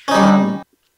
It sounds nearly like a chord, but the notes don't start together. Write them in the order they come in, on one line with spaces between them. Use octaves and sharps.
C#4 D#4 G3